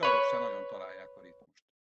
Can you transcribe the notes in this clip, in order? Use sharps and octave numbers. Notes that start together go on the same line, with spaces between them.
B4 C#5